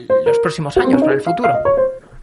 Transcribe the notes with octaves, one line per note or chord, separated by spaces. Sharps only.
C5
A#4
F#4
C4
C#4
D#4
G#4
F5
F5
D#5
C#5
C5